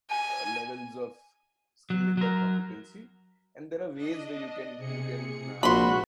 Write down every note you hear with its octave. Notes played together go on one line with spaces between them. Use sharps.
G#5
F#3
F#3 A#4
D4 D#5
C3 G#4 C#7
A#1 A#2 G#3 F#4 B5 C6